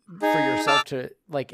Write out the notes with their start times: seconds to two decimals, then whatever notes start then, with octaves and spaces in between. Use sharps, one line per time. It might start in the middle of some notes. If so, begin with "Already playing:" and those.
0.22 D#4 G#4
0.67 A5 D6 E6 F6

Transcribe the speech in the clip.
for yourself to like.